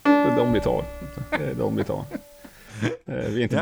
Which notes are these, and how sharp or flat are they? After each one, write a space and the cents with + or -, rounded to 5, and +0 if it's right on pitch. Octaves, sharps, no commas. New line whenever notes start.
D4 -25